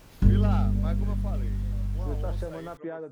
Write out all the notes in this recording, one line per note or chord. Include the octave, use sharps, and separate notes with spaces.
G1 A#3